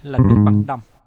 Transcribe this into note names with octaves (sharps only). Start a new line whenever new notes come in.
C3
G2
A#2
G#2